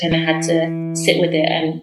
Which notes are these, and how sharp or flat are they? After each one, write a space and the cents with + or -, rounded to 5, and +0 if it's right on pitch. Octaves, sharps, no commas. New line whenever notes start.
E3 -5